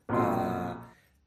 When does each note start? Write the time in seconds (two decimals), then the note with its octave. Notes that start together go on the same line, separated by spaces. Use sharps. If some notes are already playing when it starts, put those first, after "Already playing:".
0.09 A#1 F2 B2 C6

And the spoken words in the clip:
Uh,